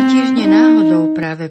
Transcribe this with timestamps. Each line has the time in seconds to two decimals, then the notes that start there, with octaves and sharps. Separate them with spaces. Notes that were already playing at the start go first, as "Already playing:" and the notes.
Already playing: C4
0.40 D#4